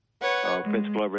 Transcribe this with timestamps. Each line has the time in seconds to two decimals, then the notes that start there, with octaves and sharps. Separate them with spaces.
0.21 B4 C#5 F#5
0.63 G#3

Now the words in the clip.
Uh, Prince Glover